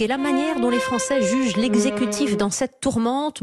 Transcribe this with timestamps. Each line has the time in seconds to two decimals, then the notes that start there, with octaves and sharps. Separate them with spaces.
0.19 F4
0.71 C5
1.09 C5
1.66 G#3